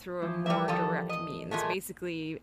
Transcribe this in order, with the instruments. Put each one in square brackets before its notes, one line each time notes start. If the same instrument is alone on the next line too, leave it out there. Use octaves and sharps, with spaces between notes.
[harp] E3 F3
[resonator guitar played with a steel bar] G3 E5 [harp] E4 A#4 D5
[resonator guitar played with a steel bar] F3 G3 A4
D#5
A#2 G#3 A3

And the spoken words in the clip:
through a more direct means. Basically,